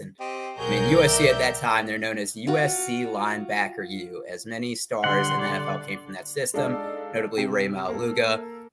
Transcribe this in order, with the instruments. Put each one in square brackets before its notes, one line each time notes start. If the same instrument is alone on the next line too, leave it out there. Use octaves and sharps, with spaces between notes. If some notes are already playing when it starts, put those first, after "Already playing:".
[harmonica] C4 G4 D#5
[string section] B1 A#4 G6 [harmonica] F#3 G#4 C#5
[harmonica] D5 E5 G5
[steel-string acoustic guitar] F4 F#4
[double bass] D3 G3 [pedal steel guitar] F#5 [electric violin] C6
[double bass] D3 [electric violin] D5
[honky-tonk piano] G#3 D4 D#4 A4 D5 F5
C3 G5
A#3 A4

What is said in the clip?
And I mean, USC at that time, they're known as USC Linebacker U, as many stars in the NFL came from that system, notably Ray Maualuga.